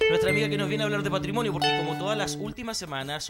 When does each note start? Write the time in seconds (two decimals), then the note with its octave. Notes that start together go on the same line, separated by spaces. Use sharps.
0.01 A4
0.28 D3 C7
1.62 A4 F#5